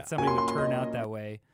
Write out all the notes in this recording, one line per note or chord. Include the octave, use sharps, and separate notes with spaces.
A#2 F#3 A#3 C#4 G#5
C6
C6
C6
D#5